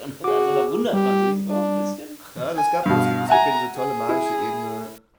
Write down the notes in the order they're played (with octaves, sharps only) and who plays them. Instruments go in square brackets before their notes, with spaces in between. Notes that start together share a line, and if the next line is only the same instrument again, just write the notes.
[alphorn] F#4 [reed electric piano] G#4 D6
[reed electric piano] G3 [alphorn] G4
[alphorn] D4
[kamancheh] G#5
[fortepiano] G2 B2 [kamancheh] F5
[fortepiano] E5 F#5 G#5 [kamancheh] A#5
[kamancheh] G#4
[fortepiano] E4